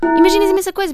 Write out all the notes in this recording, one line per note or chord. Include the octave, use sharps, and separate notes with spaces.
E4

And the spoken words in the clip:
Imaginas imensa coisa.